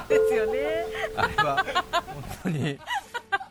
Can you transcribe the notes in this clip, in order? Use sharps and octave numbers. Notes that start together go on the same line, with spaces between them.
A4 C5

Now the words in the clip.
そうですよね。あれは本当に。